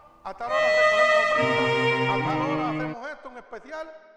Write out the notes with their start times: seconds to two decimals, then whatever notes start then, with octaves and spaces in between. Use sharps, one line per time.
0.50 D#5 E5
1.36 C3 A#4
2.20 D#3